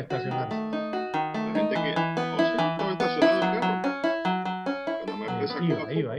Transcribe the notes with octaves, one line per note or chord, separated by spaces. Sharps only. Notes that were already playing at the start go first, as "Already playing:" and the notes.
F#4
D#3
A3
D#4
F#4
D#3
A3
D#4
E3
E3
B3
E4
E3
E3
B3
E4
F#3
F#3
C#4
E4
F#3
F#3
C#4
E4
A4
F#3
B3
E4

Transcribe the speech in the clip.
estacionarse. La gente que. Oh, sí, estaba estacionado el carro. Panamá eh, Press iba, iba,